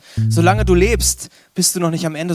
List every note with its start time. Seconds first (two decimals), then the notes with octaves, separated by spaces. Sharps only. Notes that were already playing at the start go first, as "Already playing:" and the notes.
0.17 A2
0.58 B1